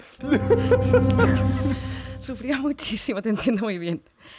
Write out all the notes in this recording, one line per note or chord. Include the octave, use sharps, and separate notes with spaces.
B1 E2 G2 C4